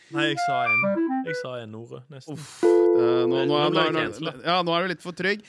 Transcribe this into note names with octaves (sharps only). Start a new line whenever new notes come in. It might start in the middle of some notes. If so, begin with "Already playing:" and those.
E4
F5
D6
G3
E4
C4
B4
F4 A4 B4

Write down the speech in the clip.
Nei, jeg sa en. Jeg sa n-ordet, nesten. Uff. Det, nå, nå, nå nå, ja, nå er du litt for trygg.